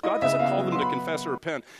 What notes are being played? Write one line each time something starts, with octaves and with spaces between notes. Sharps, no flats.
E4 D#5
C#3 E5
B3 F5
F#3
B3 C6
B5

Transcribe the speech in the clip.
God doesn't call them to confess or repent.